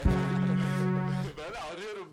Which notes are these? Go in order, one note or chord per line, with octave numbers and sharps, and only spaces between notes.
C#3 F#3